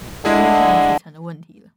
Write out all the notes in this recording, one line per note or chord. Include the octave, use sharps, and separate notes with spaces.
D3 G#3 E4 G#4